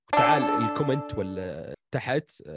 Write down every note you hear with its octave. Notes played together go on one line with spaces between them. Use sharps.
D4 A4